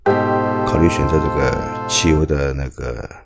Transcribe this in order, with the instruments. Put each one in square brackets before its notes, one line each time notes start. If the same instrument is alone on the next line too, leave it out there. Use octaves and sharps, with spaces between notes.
[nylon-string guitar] G#2 B2 [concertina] F4 A4 C5 [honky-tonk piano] G4